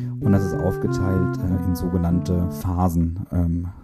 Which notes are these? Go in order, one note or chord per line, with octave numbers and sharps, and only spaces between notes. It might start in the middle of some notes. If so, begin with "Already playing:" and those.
Already playing: B2
D3 G4
D3
C3 F4
C3
A3
F2 B3
F2
D3 A3
D3